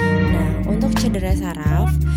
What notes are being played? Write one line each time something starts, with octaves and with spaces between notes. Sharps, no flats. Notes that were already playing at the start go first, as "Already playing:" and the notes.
Already playing: G2 D#3 F#3 A#4
A2 F3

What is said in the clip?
Nah, untuk cedera saraf,